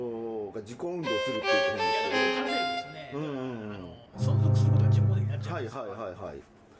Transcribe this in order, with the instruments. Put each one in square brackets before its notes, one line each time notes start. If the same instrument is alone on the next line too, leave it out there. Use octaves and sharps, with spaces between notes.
[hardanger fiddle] C5
G4 C#5
A4
C4 G#4
F5
[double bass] G#2 C3